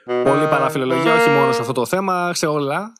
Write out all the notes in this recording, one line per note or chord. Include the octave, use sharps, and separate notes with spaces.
B2
D#3
E3
A#3